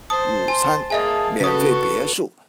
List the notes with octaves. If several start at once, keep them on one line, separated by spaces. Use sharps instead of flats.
C5 A5 D#6
G#5 C6
A#3 G#4 D#5 E5 G#5
C#3 B3 F#4 A4 D#6 B6
C#6